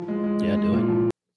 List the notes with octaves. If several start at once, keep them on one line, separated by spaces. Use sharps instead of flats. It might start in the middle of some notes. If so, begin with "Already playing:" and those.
Already playing: F3
G#3
G#3
G#3
G#3
A#2 F4
F3